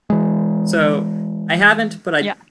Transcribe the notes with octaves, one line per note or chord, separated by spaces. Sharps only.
E3 G#3